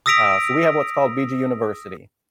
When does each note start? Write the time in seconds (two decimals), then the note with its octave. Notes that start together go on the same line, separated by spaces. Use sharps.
0.06 D#6 E6 A#6 B6 D7 F7